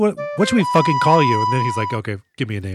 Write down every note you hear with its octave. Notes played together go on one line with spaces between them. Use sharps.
D5
C5
B5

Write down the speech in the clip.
want? What should we fucking call you? And then he's like, okay, give me a name.